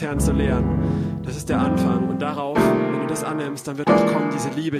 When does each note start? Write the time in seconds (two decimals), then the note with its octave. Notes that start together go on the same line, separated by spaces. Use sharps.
0.10 G1 C#2 E3
1.47 F2 A2 G3 C4
2.55 C3 D#3 F3 G3 A3 A#3
3.87 E3 F3 G#3 A#3 D4 D5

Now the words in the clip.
Herrn zu lehren. Das ist der Anfang. Und darauf, wenn du das annimmst, dann wird auch kommen diese Liebe,